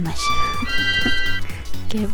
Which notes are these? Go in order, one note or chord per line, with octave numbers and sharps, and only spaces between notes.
D6
F6 G6 B6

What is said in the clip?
más. que